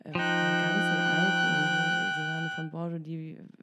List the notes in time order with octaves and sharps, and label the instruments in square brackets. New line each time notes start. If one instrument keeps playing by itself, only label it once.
[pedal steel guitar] F3 D#4 [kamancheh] G5 F#6